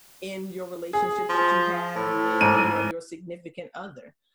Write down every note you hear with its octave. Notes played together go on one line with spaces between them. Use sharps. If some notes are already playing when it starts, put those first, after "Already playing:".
G#4
F3
A2
G#2 D#7